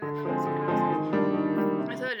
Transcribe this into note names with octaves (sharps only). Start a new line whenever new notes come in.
D3
F3 G#3 C4
D3
F3 G#3 C4
D#3
G3 A#3 D4
D#3
G3 A#3 D4
C3